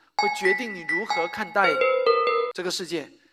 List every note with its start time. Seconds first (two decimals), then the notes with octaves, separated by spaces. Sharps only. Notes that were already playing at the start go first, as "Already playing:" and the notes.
0.19 G#5
0.45 B6
0.89 B6
1.10 G#5
1.64 C5
1.81 B4
2.07 A#4
2.27 B4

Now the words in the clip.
会决定你如何看待这个世界，